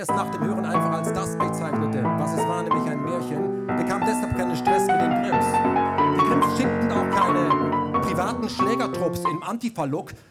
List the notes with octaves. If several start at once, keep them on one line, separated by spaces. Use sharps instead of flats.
A1 B5
A2
E3 C#6
A3
A1 C6
A2
E3 B5
A3 A#5
B1 C6
B2
G3
B1
B1 A5
B2
G3 G#5
F#5
B1
F5
F#1 A5
A5
F#2
G#5
D3 B5
C#6
F#1
C6
F#1
F#2
B5
C6
D3 C#6
C6
F#1
B5
F1 C#6
E2
C3 C#6
F3
C6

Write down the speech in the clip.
es nach dem Hören einfach als das bezeichnete, was es war, nämlich ein Märchen, bekam deshalb keinen Stress mit den Grimms. Die Grimms schickten auch keine privaten Schlägertrupps im Antifa-Look